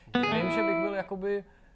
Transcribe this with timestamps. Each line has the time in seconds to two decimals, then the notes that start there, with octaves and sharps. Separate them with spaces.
0.15 B3
0.23 G#4
0.32 A3
0.40 E4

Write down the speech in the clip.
Zabij. vím, že bych byl jakoby